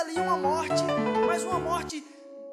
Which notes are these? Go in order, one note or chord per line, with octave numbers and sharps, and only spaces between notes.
F#3 F#5
F#2
D3 E5
D5
A3
B4
A4
A3 B4
D2